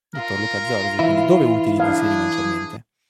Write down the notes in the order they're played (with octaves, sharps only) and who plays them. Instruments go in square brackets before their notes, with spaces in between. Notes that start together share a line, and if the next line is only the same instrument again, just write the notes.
[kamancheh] F4 [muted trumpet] A#4
[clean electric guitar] E3 E4
[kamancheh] D4 [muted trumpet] G#4 [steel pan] F5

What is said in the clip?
Dottor Luca Zorzi, quindi dove utilizzi Siri maggiormente?